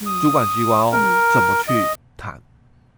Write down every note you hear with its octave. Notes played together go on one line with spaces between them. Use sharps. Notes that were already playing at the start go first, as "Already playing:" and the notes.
D#6
A#4
D#5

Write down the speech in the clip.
主管机关哦怎么去谈？